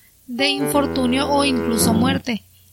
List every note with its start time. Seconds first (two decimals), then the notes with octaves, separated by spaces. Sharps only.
0.39 G4
0.59 D3
0.73 E2
1.80 G2 F3